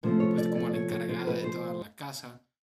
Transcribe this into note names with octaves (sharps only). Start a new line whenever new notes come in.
C3 F3 A3 C#4 C5
C#5
D5
D5
C#5
C#5
C5
B4
C5